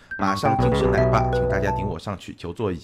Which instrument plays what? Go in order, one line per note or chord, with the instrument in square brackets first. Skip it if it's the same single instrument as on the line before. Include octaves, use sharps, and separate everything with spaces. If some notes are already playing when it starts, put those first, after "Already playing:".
[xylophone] G6
[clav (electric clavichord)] G2
[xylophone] C#6
[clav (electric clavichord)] A2 [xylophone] G5
[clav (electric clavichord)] B1 B2 [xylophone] B4
[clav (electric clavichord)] C#2 C#3
[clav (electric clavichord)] B1 B2 [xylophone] G4
[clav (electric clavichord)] B1 B2 [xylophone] E5
[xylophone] G5
B4
E5
A5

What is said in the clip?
马上晋升奶爸，请大家顶我上去求座椅。